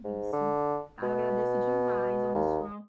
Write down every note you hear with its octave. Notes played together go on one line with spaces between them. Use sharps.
G#2
D3
B2
D#2